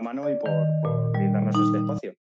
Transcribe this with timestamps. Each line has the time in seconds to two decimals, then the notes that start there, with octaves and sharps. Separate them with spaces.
0.23 D5
0.46 D#3
0.85 A#2
1.14 G3
1.55 D#4